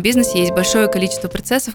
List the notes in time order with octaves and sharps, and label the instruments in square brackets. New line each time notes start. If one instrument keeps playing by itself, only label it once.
[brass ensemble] G#1 A3 C5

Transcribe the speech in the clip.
бизнесе есть большое количество процессов,